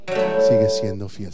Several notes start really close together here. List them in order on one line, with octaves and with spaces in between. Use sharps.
F#3 G3 A3 E4